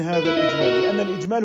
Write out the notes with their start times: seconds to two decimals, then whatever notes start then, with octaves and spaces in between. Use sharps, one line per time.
0.13 B4
0.25 E4
0.37 D#5
0.49 A#4
0.61 F#4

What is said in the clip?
هذا الإجمال لأن الإجمال